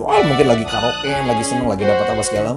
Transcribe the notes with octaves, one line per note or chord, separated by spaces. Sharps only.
D5 E5 F#5
A5 D#6 F#6
C#4 G#4
F#4 C5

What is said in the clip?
oh mungkin lagi karaoke lagi seneng lagi dapat apa segala